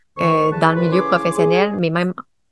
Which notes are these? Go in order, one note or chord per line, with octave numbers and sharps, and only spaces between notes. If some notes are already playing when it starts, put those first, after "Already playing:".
D2 D#3 C#6
E2 B4 A5
C2 A2 E3 F4 B4
C#3 C#4 E4 C#5 C6 D6
G#4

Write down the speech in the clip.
euh, dans le milieu professionnel, mais même